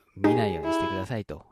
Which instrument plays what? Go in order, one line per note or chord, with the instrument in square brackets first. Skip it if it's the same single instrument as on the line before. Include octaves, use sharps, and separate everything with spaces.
[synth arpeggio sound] D#4 [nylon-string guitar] G4 G#4
[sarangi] E4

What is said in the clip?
う見ないようにしてくださいと。